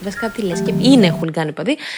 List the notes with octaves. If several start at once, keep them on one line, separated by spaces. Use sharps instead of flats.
F6 G#6 A#6
E3 F#3 A3 G4
D#3 F#3 A#3 C4
E5